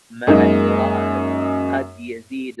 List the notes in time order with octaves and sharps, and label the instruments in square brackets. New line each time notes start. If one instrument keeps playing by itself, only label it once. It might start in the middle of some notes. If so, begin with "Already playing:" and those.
[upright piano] F#2 G#3 A#3 D#4